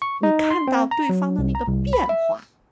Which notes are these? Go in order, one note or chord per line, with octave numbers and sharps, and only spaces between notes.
C#6
D#4
C6
C4
A#5
F#3
C2
A#5
C2
B5
E5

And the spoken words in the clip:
你看到对方的那个变化，